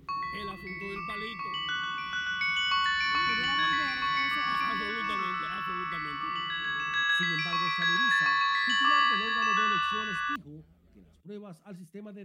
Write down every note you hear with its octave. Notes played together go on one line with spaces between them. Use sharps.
C#6
B6
E7
C#6
C#7
E7
D6
B6
D7
C#6
F#7
F#6
F#6
D7
F#6
F#6
C#7
F#7
C#6
A6
D7
C#6
D7
F#7
G#6
B6
D7
C#6
C#7
D6
D6
D7
F#7
F#6
E7
E6
E6
E7
E6
E6
B6
F#7
D6
F#7
G#6
G#6
E7
G#6
G#6
B6
D7
C#6
D7
G#6
G#6
A6
C#6
C#6
B6
F#7
D6
F#7
G#6
G#6
E7
F#6
F#6
A6
C#6
C#6